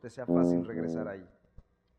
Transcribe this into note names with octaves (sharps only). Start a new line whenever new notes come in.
F2
E2